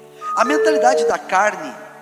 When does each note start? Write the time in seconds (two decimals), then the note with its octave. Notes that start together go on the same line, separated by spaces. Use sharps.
0.21 D#6
0.46 A4
0.70 D#5
0.91 A#4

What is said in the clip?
A mentalidade da carne